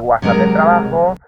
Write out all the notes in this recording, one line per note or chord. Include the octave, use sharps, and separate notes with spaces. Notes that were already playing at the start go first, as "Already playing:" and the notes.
C3 F#3 G#3 A#4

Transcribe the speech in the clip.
WhatsApp del trabajo,